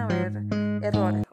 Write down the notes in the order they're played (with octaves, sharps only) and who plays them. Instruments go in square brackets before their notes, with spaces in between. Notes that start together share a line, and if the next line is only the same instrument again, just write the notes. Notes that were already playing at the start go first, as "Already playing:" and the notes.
Already playing: [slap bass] G#2
F3
G#3
G#2